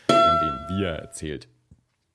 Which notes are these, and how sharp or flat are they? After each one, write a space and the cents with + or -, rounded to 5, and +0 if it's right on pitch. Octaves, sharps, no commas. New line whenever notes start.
E5 +40